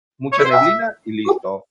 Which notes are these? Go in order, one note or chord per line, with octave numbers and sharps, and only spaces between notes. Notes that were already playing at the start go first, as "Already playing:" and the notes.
C#5
E4
C5
E5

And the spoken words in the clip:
mucha neblina y listo.